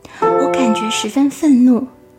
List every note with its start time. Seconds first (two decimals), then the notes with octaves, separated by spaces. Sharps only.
0.22 F3 A4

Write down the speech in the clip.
我感觉十分愤怒，